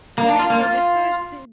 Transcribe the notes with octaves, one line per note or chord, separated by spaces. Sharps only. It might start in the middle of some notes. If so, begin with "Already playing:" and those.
A#3
D4
F4
A#3
F4